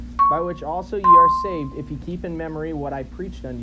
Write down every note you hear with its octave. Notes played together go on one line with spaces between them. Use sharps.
C#6
C6